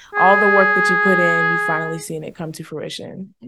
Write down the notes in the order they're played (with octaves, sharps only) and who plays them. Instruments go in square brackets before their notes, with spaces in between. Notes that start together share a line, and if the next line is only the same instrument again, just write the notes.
[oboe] G#4